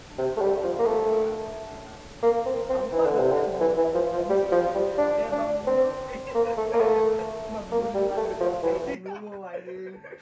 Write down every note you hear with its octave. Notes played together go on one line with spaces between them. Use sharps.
C3
A3
G3
F3
A#3
A3
A#3
C4
C4
E3
D3
C3
D3
E3
E3
F3
F3
G3
F3
G3
D4
D4
C4
A#3
A3
A#3
A3
A#3
G3
A3
F3
E3